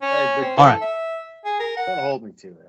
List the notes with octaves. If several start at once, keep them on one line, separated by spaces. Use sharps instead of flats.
C#4
C4
A4
E5
G#4
A#4
F#5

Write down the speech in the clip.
Hey, but all right. Don't hold me to it.